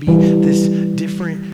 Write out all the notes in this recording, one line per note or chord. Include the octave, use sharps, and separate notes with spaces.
E3 G3